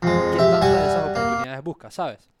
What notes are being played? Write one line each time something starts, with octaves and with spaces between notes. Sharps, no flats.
F2 G#3
G4 E5
G3 F#4 G#5 C#6
A#3